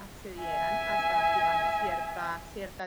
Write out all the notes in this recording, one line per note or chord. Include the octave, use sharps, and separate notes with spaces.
E5 G#5